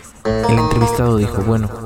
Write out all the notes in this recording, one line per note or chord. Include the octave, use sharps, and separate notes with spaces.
A2
A#3
D#3
A#3